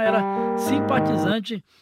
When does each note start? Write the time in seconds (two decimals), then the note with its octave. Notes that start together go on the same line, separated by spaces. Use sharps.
0.06 G3
0.36 A#3
0.66 G#2
0.96 D#3